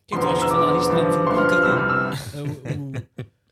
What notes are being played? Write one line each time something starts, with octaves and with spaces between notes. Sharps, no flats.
E1 E2 D3 F3 C6
A#5
A#5
E6
E1 E2 D3 F3 D6
G1 G2 F3
G1 G2 F3 C6
F6
F6
C2 C3 G3 E6
F6
E6